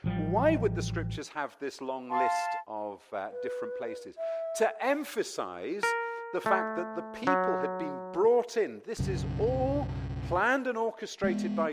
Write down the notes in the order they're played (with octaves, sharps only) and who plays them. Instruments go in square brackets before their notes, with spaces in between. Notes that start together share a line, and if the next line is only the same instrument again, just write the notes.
[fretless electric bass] A1 F3 G3
[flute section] F5 A5 C6
[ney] B4
E5
[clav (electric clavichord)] A#4
A3
F#3
[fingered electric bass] B1 F#2 C#3
G#3 B3